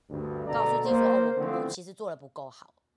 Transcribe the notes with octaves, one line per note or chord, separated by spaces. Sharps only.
D2 G2
D2 B2 F#4 A4 D5 A#5
A#3 C5
D3 E3 F3 A3 B3 C4